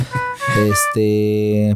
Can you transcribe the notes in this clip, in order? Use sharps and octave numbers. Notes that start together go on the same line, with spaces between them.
B4
C#5
D5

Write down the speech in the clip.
este...